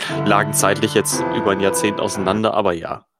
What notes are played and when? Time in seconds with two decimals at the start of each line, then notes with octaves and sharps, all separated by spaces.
0.09 G2 D3 E4
0.60 D4
1.12 F2 C3 E3
1.63 B4
2.15 E2 B2